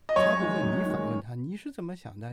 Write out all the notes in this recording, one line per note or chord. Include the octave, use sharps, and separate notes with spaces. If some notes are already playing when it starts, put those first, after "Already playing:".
D#5
F#2 C#5
D#3 G#3
F#2
D#3 G#3